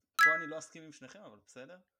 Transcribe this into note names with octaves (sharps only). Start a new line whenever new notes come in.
E6 G#6 B6